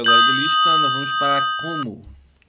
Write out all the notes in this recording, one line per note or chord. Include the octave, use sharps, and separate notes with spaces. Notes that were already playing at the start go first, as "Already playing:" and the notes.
D#6 G6 F#7